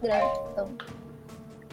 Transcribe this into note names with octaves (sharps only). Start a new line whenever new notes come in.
C#5 D#5 F5 G5 C6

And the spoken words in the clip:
grande. Então.